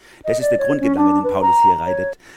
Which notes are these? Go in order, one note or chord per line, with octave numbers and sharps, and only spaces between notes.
D#5
D5
C#5
C#4
D4
B4
A#5
C#5